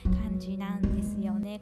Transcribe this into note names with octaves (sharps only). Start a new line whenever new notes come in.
F#3
G#3